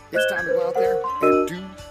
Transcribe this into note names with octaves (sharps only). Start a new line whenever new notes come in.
C5 D#5 F#6 G#6 E7 G7
G6 G#6
B4 C5
A#4 C5 F#5
C6
D4 F#4 A#4 D#5 E6 D#7